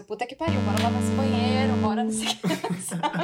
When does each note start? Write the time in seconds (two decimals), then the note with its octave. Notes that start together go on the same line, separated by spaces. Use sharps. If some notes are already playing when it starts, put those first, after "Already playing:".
0.48 G2 A3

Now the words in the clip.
Eu, puta que pariu, bora lavar esse banheiro, bora não sei o que.